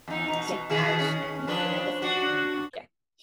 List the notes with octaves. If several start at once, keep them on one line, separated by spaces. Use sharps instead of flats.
E2 D#4
B2
B2 D#3 G#4
C#4
F3 D4 B4
D4 F#4